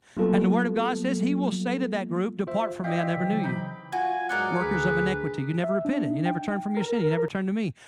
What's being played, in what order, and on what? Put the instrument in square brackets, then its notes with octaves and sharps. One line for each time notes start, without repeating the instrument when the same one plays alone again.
[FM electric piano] F#3 G3 A#3 B3 F4 A4
[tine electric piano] F4 C5 E5
[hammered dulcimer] C4 G4 [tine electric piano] D5 D#5 F5
[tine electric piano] C#3 E3 F#3
[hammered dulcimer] D#4 G5 B5
[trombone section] F4 [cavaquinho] F#4 [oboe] G#5
[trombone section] G#2 F#3 [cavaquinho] A#4 D5 D#5 [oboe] F#5
[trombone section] D2 G#4 [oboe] B4
[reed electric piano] E5
D4
D#4
G5
[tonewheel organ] A#4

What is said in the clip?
And the Word of God says, He will say to that group, Depart from me, I never knew you. Workers of iniquity. You never repented. You never turned from your sin. You never turned to me.